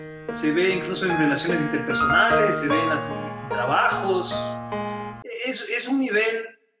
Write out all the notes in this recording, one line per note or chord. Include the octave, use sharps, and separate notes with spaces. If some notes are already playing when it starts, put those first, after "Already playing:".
Already playing: D#3
A#3
D#3
D#3 G#5 G#6
A#3
A#3 F6
D#6
F5 F6
D#3 D#5 D#6
A#2 C#5 C#6
G#3
G#3 A#4 A#5
A#2 G#4 G#5
A#2 D#5
G#3